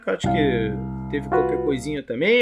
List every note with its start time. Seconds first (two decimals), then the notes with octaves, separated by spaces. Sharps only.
0.24 C2 F5
1.32 F4 F#4 B4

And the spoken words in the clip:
Que eu acho que teve qualquer coisinha também.